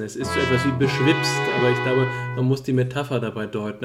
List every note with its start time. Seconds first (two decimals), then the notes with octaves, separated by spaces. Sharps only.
0.22 F2 E4
0.83 C#3 D#4 F#4 G#4 B4
1.57 B2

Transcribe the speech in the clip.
Es ist so etwas wie beschwipst, aber ich glaube, man muss die Metapher dabei deuten.